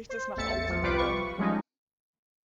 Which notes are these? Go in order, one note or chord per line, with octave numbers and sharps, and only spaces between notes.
C5
A1 E2 E5 A6 C#7
F3
C2 G3 F4 B4 B5 D6
C#6
F3 G3 G#3 C#4 D#4